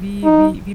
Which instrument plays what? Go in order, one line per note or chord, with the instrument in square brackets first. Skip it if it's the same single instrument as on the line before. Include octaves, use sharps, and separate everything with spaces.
[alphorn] D#4